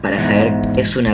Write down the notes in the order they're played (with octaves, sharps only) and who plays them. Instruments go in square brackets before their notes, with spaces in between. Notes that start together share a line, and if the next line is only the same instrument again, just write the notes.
[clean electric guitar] E2 G#2